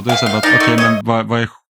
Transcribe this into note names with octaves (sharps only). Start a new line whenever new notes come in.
E5 F5
F5
D#4 D5
A3
C#5 D#5